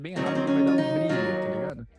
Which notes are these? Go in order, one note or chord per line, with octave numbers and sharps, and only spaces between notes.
D#2 D#3 F#3 C4
C#4
C4
C#4
F4
D#4
D#2 D#3 F#3 F4